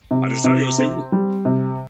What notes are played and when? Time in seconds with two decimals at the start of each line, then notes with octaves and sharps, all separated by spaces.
0.11 C3
0.44 C3
0.78 C4
1.12 G3
1.45 C3